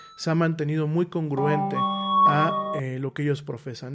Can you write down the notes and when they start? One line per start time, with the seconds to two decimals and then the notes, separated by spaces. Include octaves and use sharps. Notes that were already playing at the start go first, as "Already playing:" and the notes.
1.37 G3
1.75 C#6
2.26 D#5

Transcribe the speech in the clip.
se ha mantenido muy congruente a eh, lo que ellos profesan.